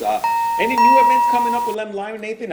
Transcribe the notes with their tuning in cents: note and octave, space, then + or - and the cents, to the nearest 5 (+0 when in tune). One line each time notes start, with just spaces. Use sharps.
A#5 -10
A#5 +40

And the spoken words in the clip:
Uh, any new events coming up with Lamb Lion, Nathan?